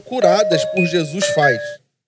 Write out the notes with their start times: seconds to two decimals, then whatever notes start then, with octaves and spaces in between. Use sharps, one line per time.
0.22 D#5
0.52 C#5
0.77 D#7
1.22 D5
1.43 G#6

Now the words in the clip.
curadas por Jesus faz.